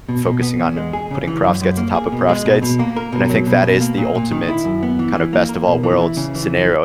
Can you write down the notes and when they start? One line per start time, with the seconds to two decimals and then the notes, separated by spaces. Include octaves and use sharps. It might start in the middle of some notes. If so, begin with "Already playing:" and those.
0.09 B2
0.25 B2
0.42 B3
0.60 E2
0.77 G#3
0.93 G#4
1.11 C#3
1.27 E3
1.44 F#2
1.61 F#2
1.77 A#3
1.95 G#4
2.12 B2
2.29 G#3
2.45 B2
2.62 B2
2.79 A#3
2.96 A#4
3.12 B2
3.29 F#3
3.47 B2
3.64 B2
3.81 A#3
3.98 A#2
4.15 A#2
4.31 D#3
4.48 E4
4.65 F#2
4.83 B3
4.99 E3
5.15 E3
5.33 A#3
5.49 A#4
5.67 B2
5.83 E3
6.01 E4
6.17 C#3
6.35 E3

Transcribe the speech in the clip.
focusing on putting perovskites on top of perovskites. And I think that is the ultimate kind of best of all worlds scenario.